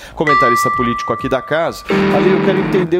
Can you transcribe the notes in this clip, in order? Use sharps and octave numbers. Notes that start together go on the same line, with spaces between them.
D6 B6
D#3 F3 G3 A3